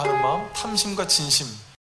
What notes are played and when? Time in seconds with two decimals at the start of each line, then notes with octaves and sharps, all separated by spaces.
0.05 G#4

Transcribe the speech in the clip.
하는 마음, 탐심과 진심.